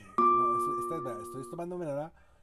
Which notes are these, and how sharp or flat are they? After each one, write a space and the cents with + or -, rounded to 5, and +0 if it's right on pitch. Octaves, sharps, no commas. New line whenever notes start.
B3 -40 F4 +30 D6 +0